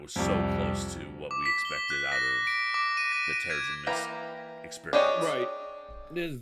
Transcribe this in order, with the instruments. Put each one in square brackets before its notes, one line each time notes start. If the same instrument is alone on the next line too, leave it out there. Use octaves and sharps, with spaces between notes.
[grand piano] C2 F2
[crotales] D6
B6
G7
F#6
A#6
D7
D6
D#7
A#6
D#7
G#6
[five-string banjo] E3 A#3 G4 A#5
D4 G4 G#4 C#5 D#5